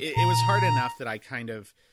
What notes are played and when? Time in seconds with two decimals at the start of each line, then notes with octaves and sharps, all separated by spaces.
0.16 A#2 A#5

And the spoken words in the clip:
it, it was hard enough that I kind of